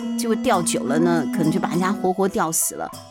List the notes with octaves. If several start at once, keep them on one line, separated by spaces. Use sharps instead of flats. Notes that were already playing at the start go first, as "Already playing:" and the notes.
Already playing: A#3
B3
G#3
F#3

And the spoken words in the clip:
结果吊久了呢，可能就把人家活活吊死了。